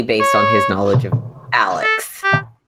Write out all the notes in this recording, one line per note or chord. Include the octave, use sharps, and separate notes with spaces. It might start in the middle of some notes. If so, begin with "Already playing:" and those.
C#5
A4
G4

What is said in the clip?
based on his knowledge of Alex.